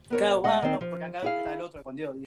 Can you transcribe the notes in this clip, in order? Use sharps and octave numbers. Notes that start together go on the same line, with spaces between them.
B3 A#4 C#5
G#3 D#5 F#5
D#3 C4
F3
E4 G#4 F5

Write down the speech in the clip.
Claro, ah, no, porque acá está el otro respondió.